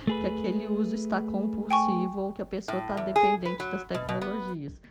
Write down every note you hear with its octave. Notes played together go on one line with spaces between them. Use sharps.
A3 G#4 B4
G5 G#5 C#6
A2
E2
G#4
B4
F#3
B2
B2
B3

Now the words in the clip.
que aquele uso está compulsivo ou que a pessoa está dependente das tecnologias.